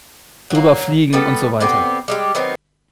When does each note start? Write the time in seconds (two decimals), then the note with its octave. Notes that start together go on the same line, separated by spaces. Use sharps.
0.50 F#3 A#3
1.13 G3 B3 A4 B4
1.60 D3 B3 C4 G4
2.08 G3 G#3 G4
2.35 D#3 F#3 B3 C4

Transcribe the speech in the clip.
drüber fliegen und so weiter?